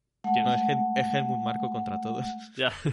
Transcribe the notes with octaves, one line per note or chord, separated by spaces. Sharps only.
G#3 A3 F#5